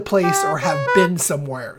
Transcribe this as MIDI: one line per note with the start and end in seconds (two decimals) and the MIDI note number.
0.23 0.52 67
0.62 0.86 73
0.87 1.05 71